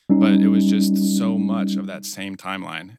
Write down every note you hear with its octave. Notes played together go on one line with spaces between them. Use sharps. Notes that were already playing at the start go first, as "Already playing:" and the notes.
G3 C#4 D#4